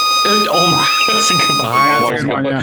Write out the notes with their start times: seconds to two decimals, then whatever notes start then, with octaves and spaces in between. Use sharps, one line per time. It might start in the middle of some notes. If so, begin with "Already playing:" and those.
Already playing: D#6
0.54 D#6
1.72 C#6